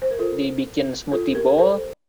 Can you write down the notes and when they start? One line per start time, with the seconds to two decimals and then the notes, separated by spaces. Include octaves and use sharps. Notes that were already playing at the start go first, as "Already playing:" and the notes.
0.02 C5
0.11 A#4
0.19 F4 A4
1.12 F4 A4
1.35 G4 A#4
1.58 A4 C5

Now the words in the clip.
dibikin smoothie bowl